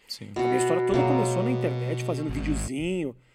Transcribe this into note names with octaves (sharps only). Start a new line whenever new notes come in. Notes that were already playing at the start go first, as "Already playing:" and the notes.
B2 F#4
B2 F#3 G#3 A#3
G#1